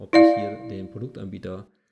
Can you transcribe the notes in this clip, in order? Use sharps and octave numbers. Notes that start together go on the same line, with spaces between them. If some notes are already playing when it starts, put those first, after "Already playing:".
E4 D5 F5